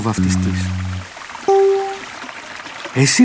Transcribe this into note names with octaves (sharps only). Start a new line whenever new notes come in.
F#2
G4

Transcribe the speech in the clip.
βαφτιστής. Εσύ